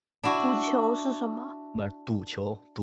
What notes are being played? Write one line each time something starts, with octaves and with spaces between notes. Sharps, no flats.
D4 E4 F#4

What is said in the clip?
赌球是什么？不是，赌球，赌。